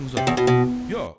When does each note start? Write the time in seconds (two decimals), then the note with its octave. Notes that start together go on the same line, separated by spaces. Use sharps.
0.17 C3
0.27 E2
0.37 B2
0.47 B2